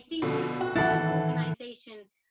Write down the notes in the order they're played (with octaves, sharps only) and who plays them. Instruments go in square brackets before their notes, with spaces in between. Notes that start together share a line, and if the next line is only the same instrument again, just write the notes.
[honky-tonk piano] B2 D3 F3
F#4
[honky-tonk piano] A2 A4 [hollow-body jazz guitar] D#3 E3 E4 [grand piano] F#5 A6